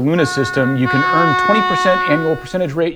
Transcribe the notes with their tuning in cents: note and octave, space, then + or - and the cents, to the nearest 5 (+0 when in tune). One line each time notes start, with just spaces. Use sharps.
F#4 -30
F#4 -20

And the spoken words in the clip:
Luna system, you can earn 20% annual percentage rate